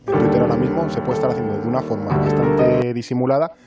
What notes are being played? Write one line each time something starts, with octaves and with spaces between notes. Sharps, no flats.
G4
D#2 D3 G3 A4
A4
D2 D3 G3
A4
A#4
D#5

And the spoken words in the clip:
En Twitter ahora mismo se puede estar haciendo de una forma bastante disimulada